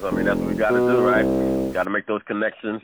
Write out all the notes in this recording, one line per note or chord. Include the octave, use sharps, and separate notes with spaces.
F1
B2
C2